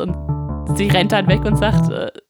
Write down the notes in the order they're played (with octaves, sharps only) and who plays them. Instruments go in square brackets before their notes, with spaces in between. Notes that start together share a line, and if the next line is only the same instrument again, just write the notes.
[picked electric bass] D2
D3
D2
D3
D3
D3
E3
B1 D3
B2 D3
B2 E3